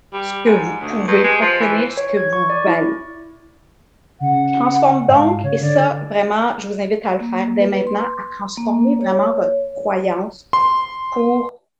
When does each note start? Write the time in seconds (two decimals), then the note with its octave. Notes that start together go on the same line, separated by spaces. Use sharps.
0.13 G3
0.46 G#2
0.81 D2
1.08 G2
1.24 G#3
1.41 F3
1.60 E3
1.97 C#5
2.17 G#6
2.33 C#6
2.50 D5
2.67 E4
4.20 C#3 F#5
5.08 G#2 F5
5.43 C#3 C#5
5.61 D3 D5
7.20 A#3
7.61 B4
7.87 C6
8.58 A#3
9.01 C#5
10.53 C6